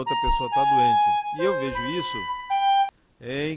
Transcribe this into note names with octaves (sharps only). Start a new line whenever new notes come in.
A#5
G#5
C5
B5
G5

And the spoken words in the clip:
outra pessoa está doente. E eu vejo isso em